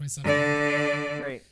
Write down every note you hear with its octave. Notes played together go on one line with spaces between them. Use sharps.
D3 D5